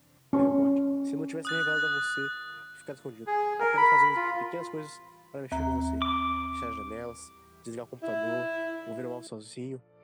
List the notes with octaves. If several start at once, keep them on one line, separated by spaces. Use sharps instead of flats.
C#4
D#6 F#6 A6
G#4
A#4
B5
F4
D#2 A#5
D6
E4